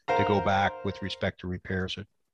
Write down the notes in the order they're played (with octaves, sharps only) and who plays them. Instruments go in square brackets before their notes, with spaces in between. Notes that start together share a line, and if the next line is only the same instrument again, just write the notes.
[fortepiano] A#4 C5 F5 A#5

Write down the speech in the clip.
to go back with respect to repairs.